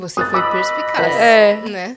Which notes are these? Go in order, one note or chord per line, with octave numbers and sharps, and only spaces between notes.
D#6 F#6 A6
D#5 B5 D6 E6
B4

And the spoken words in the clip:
Você foi perspicaz. É. Né?